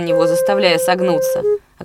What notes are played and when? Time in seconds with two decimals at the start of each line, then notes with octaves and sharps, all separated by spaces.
0.08 C5
0.98 C5
1.43 G#4